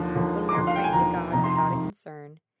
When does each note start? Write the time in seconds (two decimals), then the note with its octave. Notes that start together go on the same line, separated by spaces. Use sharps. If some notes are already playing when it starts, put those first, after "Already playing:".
Already playing: D#2 D3 F3
0.15 D#2 D3 F3
0.49 D6
0.54 D#2 D3 F3 C6
0.67 F5
0.76 G5
0.84 G#5
0.93 D#2 D3 F3 A#5
1.32 F2 C3 D#3 A#5
1.44 C6
1.56 A#5
1.70 C3 D#3